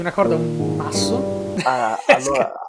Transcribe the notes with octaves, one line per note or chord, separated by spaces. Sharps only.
A#2 A#3
G#2 G#3
G2 G3